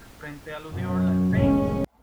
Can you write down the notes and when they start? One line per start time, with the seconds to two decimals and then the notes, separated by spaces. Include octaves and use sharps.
0.71 F#2 B2
1.31 F1 B1 A2 D#3 G#3 C#4